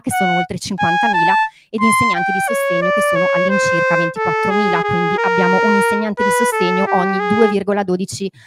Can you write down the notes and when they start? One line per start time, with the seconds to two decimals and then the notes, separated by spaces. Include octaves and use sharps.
0.12 F#5
0.79 G#5
1.14 A5
1.81 C6
2.15 G5
2.48 C#5
2.82 D5
3.15 C#5
3.50 C5
4.17 A4
4.50 G#4
4.84 G#4
5.18 A#4
6.19 B4
6.53 A4
6.87 G4
7.20 G#4